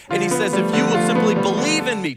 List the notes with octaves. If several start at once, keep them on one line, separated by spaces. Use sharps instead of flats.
D3 F3 F4
B3
F3 G3 A3
D3
F4
B3
G3
D3
A4